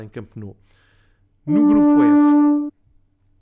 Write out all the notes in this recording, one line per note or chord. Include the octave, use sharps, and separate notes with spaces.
D4